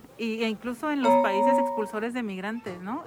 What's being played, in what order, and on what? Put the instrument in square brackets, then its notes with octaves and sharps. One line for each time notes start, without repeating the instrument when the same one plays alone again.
[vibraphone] B3 C#5 A#5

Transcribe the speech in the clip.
e incluso en los países expulsores de migrantes, ¿no?